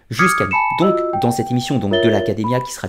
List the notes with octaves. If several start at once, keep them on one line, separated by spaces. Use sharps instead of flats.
D6 D#6 F6 G#6 C#7
G#5 A5 B5 C#7 E7
F4 F#4 D#5 E6
G5
F4 A#4 C#5 E5 A6 G7
B5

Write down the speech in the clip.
jusqu'à nous. Donc, dans cette émission de l'Académia qui sera